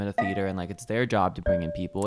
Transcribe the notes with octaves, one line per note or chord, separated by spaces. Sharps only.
F5
D5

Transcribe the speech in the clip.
at a theater, and like it's their job to bring in people.